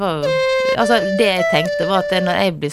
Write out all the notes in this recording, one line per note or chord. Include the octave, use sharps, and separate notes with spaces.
D5
C5
D5
E5
D5
E5
D5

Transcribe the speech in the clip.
var jo Altså, det jeg tenkte, var at når jeg blir